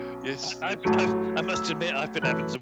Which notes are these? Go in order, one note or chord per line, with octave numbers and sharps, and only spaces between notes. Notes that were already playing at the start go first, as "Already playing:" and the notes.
Already playing: B1 B2 C#4
A1 A2 F#3 A3
E6
F#2 E3 A3 E4 F#6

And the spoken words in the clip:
yes, I, yes. I, I, I must admit, I've been having some